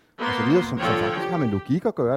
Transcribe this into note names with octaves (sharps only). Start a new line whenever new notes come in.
A#3 B3 C5 C6
D3 F3 A4 C#5 G5
G4